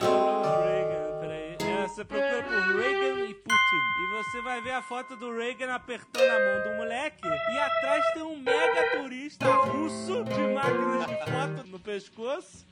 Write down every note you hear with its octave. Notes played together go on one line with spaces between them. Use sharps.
G#3 A3 C4 F#4 A4 G5 G#5
D#3 D5
G#3 E4 G#4 A#5
C#4
F#4
G4
C6 F#6 C7 G7
C5 D#5
E5
A#4 B4 G5
C#4 C5
A2 G3
G#3 C4
F3 A#3 B3
D#4
D#3 G3